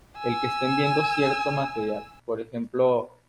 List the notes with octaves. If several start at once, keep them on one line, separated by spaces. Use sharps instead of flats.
G#5 E6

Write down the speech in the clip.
el que estén viendo cierto material. Por ejemplo,